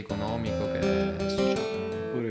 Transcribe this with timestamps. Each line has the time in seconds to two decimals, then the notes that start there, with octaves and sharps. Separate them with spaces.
0.09 E2 D4
0.28 E2
0.46 E2 C4
0.64 E2
0.83 G3
1.01 E2
1.20 G3
1.38 G3 C4
1.56 G3 A3
1.74 F#2
1.92 E3